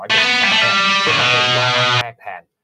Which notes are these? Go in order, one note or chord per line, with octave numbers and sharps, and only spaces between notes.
A3
B3
G3
A3
G3
A2
B2